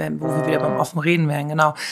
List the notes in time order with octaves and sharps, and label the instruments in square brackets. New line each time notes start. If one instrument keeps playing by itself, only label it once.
[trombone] C3 [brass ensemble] D#5